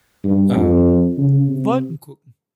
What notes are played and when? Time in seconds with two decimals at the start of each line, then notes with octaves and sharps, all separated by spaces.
0.24 G2
0.55 F2
1.18 C#3
1.48 C3